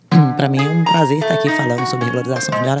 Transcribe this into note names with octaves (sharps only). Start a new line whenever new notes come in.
D3
G#4
A#5
A3
D#4
F#4
C#4
C5
G#3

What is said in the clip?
para mim é um prazer estar aqui falando sobre regularização fundiária.